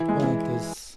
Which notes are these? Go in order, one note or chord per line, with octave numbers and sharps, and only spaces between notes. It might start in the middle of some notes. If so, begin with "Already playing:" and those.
Already playing: E3 E4
G#3
E3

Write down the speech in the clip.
quantas